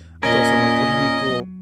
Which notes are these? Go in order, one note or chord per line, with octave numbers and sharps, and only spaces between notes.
A#2 C#4 A#4 D#5